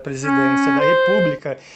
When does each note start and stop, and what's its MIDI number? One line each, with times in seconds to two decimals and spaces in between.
0.25 0.77 61
0.79 1.32 72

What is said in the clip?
Presidência da República,